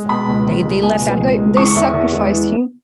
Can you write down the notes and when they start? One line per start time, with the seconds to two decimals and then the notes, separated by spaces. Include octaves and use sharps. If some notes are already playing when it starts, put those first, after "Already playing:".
Already playing: G#3
0.09 B2 B5
0.28 C#2
0.46 C#2
0.64 G#3
0.83 B2 G#5
1.01 C#2
1.20 C#2
1.39 G#3
1.57 E3 C#6
1.75 E2 E5
1.94 E2
2.12 G#3
2.31 E3